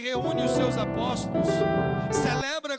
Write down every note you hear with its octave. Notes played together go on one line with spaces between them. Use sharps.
E1 D2 C3 F#4
E4
B3
C4
C2 C3 E3 G3 D4
B1 A2 E3
E2 D3 G3 E4
G4
G4
D2 C3 G3
A4
G1 G2 D3 G4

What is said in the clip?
reúne os seus apóstolos, celebra